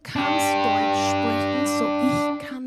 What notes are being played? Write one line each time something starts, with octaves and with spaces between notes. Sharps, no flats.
D4 G4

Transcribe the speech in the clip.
kannst Deutsch sprechen, so ich kann